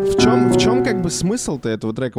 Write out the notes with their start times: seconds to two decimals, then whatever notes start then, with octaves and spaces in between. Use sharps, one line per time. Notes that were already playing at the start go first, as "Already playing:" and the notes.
Already playing: G3
0.18 B2
0.51 F#3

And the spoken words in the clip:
В чем, в чем как бы смысл-то этого трека?